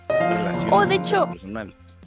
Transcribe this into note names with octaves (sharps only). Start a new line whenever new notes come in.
D#5
F3 F5
F#1
F#1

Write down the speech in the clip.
relaciones Oh, de hecho- interpersonales.